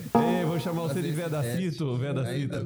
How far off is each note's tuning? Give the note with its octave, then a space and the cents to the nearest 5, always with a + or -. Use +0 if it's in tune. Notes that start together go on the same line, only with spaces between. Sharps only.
A#3 +0 G#4 +0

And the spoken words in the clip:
É, vou chamar você de Vedacito, Vedacito.